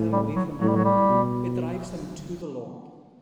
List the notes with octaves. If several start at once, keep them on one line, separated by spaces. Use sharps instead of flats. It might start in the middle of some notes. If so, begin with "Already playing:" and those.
Already playing: A2
G3
F#3
A2 F#3
G3
F#3
G3
B2